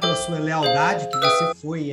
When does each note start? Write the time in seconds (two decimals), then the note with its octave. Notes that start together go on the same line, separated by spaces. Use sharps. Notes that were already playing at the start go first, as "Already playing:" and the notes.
0.02 A4 C5 E5 G5 D6
0.63 G#4 C5 F5
1.13 E6
1.22 B4 E5 G5 D#6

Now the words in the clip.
pela sua lealdade, que você foi